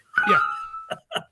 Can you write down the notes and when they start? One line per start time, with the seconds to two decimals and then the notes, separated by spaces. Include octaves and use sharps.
0.18 F#6
0.23 G#5
0.29 D#6
0.35 F6
0.40 E6